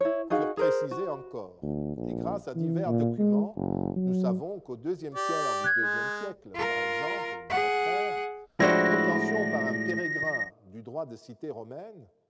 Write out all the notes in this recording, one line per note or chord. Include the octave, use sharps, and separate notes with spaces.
E4 C#5
D#4 F#4 G#4 F5
G#4 A#4 C5
F#4
D2
A#1
E3
A#2
G#3
F#1
F#3
G4 D5
F#6 G#6
G#3
F4 A#4
G#4 F#5
A2 F3 G#3 D4 E4 F#4 C5 A#6